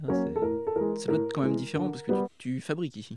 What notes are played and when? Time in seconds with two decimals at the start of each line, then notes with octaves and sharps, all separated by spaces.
0.08 F#3 A#3 C#4 A#4
0.36 A4
0.42 A2 A#4
0.67 A4
0.76 E3 G#3 A#4
1.08 A2 A#4
1.42 E3 G#3
1.75 D3
2.09 G3 B3